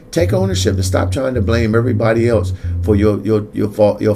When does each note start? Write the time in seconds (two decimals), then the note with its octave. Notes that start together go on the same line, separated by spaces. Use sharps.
0.20 F#2
0.30 A#2
0.41 G#2
0.51 F#2
1.36 F#2
1.42 F2
1.73 G#2
1.79 A#2
1.87 G#2
2.03 A#2
2.18 G#2
2.33 F#2
2.64 F2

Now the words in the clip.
Take ownership and stop trying to blame everybody else for your your your fault your